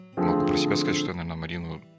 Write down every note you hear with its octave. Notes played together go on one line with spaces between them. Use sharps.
D3 F3 A3 C4 G#4